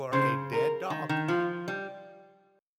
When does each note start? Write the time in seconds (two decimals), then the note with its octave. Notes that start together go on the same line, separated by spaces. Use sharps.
0.13 C#3 C5
0.52 A#4
0.90 D#3
1.09 D#3
1.28 F3 F4
1.68 G3